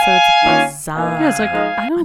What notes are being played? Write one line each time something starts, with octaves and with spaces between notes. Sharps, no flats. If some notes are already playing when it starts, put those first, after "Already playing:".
Already playing: F5 G#5
D#3 A#3 C#4 F4
B2 A#3 D#4 F5 G#5
F3 G#3 D#4